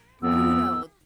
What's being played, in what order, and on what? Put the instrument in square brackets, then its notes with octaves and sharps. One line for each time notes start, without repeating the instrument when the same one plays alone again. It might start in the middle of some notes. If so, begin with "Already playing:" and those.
[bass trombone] F2 [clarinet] B3 [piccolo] E6